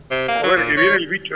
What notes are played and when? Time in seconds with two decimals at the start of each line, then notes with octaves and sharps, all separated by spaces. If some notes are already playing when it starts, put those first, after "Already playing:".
0.11 C3
0.28 A#3
0.44 F#3
0.56 A#2
0.77 C#5